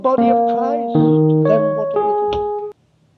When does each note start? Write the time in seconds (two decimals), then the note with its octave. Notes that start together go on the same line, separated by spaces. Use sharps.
0.18 A#3
0.95 D#3
1.45 C#5
1.96 G#4